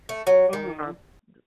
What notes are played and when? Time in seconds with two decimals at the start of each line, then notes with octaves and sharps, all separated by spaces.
0.09 A3
0.27 F#3
0.53 D#3